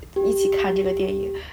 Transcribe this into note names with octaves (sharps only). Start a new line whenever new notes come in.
G4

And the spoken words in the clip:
一起看这个电影，